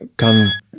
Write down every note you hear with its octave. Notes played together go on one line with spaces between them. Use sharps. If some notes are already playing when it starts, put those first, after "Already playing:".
G#6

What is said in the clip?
kann